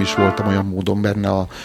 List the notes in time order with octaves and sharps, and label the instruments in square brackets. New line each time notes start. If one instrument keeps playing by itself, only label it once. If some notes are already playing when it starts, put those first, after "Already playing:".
Already playing: [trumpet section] A3 D4
F4 F5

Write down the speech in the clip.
is voltam olyan módon benne a